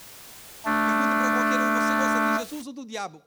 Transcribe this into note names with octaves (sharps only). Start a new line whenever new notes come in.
A3 D4